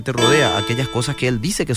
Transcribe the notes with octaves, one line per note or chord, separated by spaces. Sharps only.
E4 A4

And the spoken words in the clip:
te rodea. Aquellas cosas que Él dice que